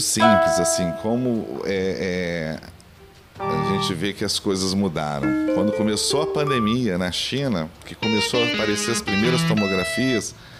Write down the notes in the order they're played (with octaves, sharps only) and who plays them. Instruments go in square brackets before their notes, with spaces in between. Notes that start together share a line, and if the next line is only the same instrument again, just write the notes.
[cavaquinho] E4 E5 F#5
[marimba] A#2 D#3 [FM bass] G3 [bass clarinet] G4 [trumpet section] A5 A#5 D6
[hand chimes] D#4
C5
A4
G4
D6
[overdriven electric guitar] A#4
D4
G#3
G4
E3
E5